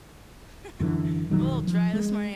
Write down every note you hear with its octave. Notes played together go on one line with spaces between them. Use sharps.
F#2 D3 E3
B1 F2 D#3 F#3
F3
G#3